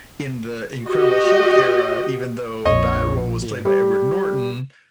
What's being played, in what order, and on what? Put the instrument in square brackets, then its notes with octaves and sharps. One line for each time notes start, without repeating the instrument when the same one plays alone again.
[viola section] F#4 G4 D#5
[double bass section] A#1 [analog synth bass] F2 [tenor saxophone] C#5 [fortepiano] D#5
[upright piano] G3